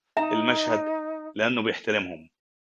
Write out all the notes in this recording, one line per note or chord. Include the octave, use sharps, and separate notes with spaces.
D#4 E5 A#5